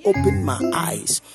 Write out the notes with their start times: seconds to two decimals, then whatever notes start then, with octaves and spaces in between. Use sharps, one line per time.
0.13 F2 C3 C#4 G#5 C7
0.34 G2
0.60 C4 E4 F4 E5
0.75 E3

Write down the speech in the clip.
opened my eyes,